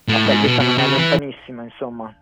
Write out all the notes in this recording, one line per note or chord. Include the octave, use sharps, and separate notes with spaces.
A2
G#2
B2
B2
C#3
E3